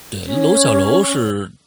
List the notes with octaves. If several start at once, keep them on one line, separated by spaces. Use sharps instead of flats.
C#4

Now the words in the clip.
对，楼小楼是